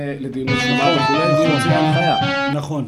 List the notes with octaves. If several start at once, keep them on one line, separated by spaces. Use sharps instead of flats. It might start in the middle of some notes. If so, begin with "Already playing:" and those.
B3
B3
E4
A4
D#5
C4
D#3
G5
C#4